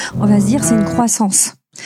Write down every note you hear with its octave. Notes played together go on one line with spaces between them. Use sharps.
F1
E3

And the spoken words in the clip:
on va se dire c'est une croissance.